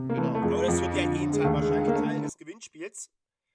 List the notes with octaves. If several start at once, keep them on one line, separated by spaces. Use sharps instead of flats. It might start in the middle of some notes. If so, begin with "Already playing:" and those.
Already playing: C3
A#3
E3 A3
A3
F2 G#3
F2
D3
D3
G#3
D#2 A3
G#3
D3
G#3
A#3
D3 A3